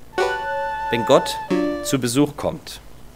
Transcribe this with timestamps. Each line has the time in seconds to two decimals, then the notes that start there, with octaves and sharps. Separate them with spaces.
0.18 F#4 G4 B4 C#5 A5 F#6
1.51 F#3 D4 F4 D5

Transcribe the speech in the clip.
Wenn Gott zu Besuch kommt,